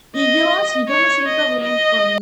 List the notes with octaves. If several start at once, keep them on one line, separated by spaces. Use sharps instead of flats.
D#5
C#5
D#5
D#5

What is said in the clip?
Y yo, si yo me siento bien con